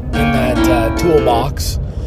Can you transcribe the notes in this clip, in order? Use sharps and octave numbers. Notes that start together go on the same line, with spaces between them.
A#3 C#5 G5 G#5
D4
C#4 E4 A#4 G5
A4
C3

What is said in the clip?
in that uh, toolbox.